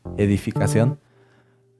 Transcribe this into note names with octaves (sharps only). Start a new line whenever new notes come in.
F1
D3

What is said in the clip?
edificación.